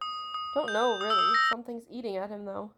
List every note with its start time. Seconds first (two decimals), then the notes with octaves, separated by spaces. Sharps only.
0.01 D#6
0.34 D#6
0.68 G6
1.01 D#6
1.10 E6
1.19 D#6
1.34 A#6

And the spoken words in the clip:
Don't know, really. Something's eating at him, though.